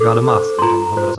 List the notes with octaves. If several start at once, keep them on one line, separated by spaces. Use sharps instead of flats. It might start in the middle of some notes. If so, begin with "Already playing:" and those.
Already playing: D4 A4 D6
C5
C6
F4 A#5
C5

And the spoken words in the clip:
gerade machst. Und dann haben wir das